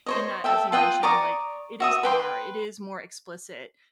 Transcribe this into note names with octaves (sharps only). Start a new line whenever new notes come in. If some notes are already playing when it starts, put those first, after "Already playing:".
C5 C#5 D#5
A4 E5 G5
F4 F#5 G5 D#6
D5 A#5 C#6 D#6
F#4 E5 D#6
B4 G5 C6